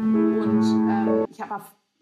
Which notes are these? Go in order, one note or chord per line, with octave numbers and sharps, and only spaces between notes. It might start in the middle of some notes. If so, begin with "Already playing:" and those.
Already playing: A3
E4 G#4
A2
E4
A4 C#5